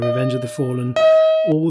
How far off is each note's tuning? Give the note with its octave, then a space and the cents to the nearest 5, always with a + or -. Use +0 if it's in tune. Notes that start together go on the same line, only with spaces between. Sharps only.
D#5 -45
D#5 +35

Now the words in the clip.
Revenge of the Fallen, all